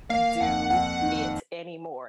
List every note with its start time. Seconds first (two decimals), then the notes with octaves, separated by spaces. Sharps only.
0.09 A#3 F5
0.40 F2 F#5
0.70 F2 F#5
1.01 D#3